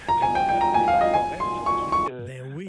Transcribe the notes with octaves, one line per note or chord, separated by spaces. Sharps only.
A#5
G#5
G5
G5
A#5
G#5
F5
D#5
G#5
C6
C#6
C#6